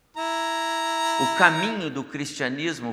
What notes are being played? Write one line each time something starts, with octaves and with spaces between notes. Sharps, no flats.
E4 A#5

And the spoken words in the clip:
o caminho do cristianismo